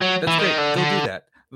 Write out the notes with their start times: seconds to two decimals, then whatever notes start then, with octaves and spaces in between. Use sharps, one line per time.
0.01 F#3
0.27 E3
0.39 D#3
0.58 D3
0.77 D3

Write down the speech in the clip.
That's great. Go do that.